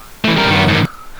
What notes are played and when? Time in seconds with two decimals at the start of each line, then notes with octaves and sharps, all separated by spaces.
0.25 E3 A3
0.37 G3 A#4
0.51 D#3 B3
0.69 G#2 D#3